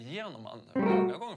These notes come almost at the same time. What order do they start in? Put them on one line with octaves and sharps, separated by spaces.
C4 G3 A3 A#4 F#4